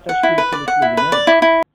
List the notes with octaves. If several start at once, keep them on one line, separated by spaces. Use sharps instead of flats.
F#5
E4
B4
D5
F#5
E4
B4
D5
E4
E4